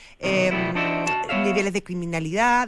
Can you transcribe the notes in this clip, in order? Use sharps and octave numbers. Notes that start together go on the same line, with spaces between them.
B1 C3 D#3
B2 E3 G3 A3 B3 E4
D4 D#4 F#4 C5 D5 E5
F#4 A5
B3 C#5 E5 F5